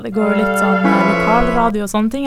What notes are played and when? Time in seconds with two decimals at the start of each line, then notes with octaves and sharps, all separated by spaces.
0.17 G3 A4 F5
0.84 F3 C#4 E4 B4 C#5 E5 C#6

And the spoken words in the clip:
Det går jo litt sånn eh, lokalradio og sånne ting.